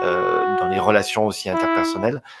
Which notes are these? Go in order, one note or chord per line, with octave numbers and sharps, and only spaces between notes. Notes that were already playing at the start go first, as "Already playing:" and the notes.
Already playing: F#4
E4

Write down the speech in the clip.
dans les relations aussi interpersonnelles.